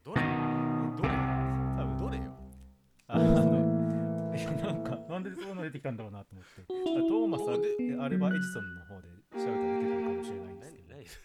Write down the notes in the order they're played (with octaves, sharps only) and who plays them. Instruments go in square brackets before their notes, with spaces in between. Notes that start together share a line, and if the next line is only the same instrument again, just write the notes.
[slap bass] B2 D#3
C2 C3
[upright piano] A2 E3 A#3
[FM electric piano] F#4
E4
G#4
B3
F#3
F#6
[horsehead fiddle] A#3 G4